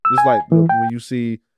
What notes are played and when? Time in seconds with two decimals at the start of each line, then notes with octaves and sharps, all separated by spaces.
0.05 E6
0.18 G#5
0.52 E3
0.69 G5